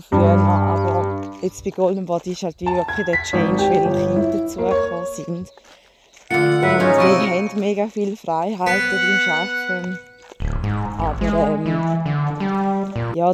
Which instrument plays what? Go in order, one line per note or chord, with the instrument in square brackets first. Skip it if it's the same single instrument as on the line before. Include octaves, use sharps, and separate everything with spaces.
[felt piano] G2
[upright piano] A5
G#6
B6
G#1
G4
G1
E4
A#3
C#5
[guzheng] D3 A3 [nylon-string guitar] F3 F4 [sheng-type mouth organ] F#5 [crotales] C#7
[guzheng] G#2 [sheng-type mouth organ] B4 E5 F#5
[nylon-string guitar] G3 F#4 [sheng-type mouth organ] C#4 D#4 [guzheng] F4 G#4 C#5
[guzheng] C3 E4 A5 [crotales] C#6 A#6 D7
[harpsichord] B3 [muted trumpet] F#5
[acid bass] D1
G#2
G#1
G#3
E3
D3
G3
A#2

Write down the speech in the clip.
früher, aber jetzt bei Golden Body ist halt wirklich der Change, weil Kinder dazugekommen sind. Und wir haben mega viele Freiheiten beim Arbeiten. Aber ähm, ja,